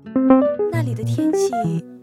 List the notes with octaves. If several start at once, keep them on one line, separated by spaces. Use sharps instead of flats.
C4
C4
D5
G#4
A#2
A#2
D#4
G4
F5
E3